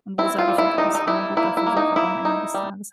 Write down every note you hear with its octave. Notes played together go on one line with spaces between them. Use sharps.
C4 E4
F4
G3
E4
D#3 D#4
D#4
G3 E4
A#3 E4
E4
A#3
D#4
A#3 E4
D#4
G3